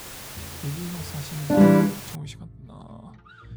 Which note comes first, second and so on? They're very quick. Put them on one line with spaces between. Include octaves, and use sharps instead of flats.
D4 F4 G3 E3